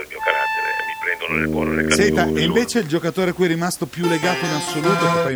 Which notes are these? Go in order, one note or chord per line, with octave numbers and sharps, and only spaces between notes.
A5
D#2
A4
C3
F3
F4
E3
E3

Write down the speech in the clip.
è il mio carattere, e mi prendono nel buono e nel cattivo. Senta, e sono. invece il giocatore a cui è rimasto più legato in assoluto, che poi